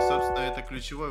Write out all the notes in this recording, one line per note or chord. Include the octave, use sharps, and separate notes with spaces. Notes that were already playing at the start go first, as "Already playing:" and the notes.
Already playing: F#4 B4 D5 F#5 A5